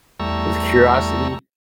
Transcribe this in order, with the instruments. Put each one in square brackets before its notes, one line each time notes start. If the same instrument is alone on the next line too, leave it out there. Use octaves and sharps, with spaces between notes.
[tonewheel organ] E2 G3 A3 A#5 C#6 E6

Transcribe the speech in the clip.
With curiosity,